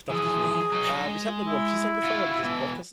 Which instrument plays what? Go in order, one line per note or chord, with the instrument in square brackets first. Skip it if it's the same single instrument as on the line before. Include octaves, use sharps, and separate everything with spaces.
[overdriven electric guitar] E3 F3 [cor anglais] G#4
[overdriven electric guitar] F#3 D#4
G#3
[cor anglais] E4
[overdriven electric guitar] F4 F#4
B2 E3